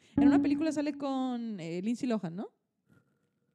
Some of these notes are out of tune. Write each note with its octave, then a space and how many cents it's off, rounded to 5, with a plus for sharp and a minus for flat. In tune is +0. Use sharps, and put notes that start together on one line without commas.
C#4 +40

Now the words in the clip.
En una película sale con eh, Lindsay Lohan, ¿no?